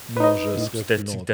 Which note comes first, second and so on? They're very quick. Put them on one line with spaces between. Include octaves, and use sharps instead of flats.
B4 D#4 D#5